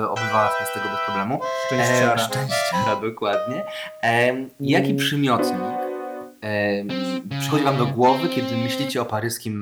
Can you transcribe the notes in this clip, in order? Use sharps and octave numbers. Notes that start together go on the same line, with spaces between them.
B4 E5 G5
C5 E5
G#3 C4
D5 E5 F5
C4 B5
D#5
C#3
B3 D4 F#4 C5
C4
C#3
C4